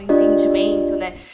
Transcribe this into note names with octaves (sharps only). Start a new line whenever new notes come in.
D4 F4 G4 D5 D#5